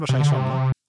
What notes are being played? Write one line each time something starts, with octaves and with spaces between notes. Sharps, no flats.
C3
D3
C3